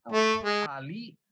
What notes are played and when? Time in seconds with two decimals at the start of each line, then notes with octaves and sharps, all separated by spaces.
0.12 A3
0.43 G#3